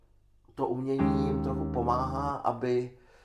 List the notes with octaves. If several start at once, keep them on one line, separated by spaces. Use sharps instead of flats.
D#2 G#3 C#4 G4 G5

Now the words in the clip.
to umění jim trochu pomáhá, aby